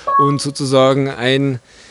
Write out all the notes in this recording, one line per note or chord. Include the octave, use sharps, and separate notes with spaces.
C#5